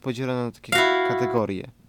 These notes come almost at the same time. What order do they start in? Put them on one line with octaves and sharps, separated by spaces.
F5 F#4 E4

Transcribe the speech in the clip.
podzielone na takie kategorie.